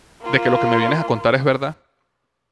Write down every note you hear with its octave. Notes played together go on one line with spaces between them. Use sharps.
A#3 F4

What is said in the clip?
de que lo que me vienes a contar es verdad?